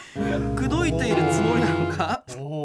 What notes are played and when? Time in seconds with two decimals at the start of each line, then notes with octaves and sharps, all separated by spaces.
0.15 C2 A#2 C#3 G#3 A#3
1.11 F#2 D#3 E3 F4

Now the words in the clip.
口説いているつもりなのか